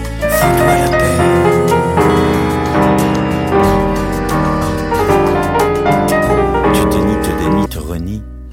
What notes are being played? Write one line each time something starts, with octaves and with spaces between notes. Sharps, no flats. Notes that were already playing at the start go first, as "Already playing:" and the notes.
D5
D#5
F2 C3 F3 F5
D#5
F5
D#5
F2 C3 F3 F4
G#4
A#4
C2 C3 D#3 G3 G#4
C2 C3 D#3 G3
D#2 D#3 G3 G4
D#2 D#3 G3
A#4
G#4
F2 D3 G3 G4
F4
A#4
G#4
F2 D3 G3 F5
D#5
G#4
G4
A#4
D#2 D#3 G3 G#4
D#3 G3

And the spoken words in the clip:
Fous-toi la paix. Tu te nies, te dénies, te renies.